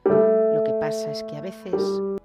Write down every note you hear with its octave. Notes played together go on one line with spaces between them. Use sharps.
G3
A3
G3